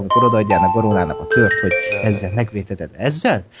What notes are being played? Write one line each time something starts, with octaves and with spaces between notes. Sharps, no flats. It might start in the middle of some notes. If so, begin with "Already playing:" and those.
Already playing: C5
D#5 C6
G5 A5
A4
A4 G6
A#6
C5 D7
D#7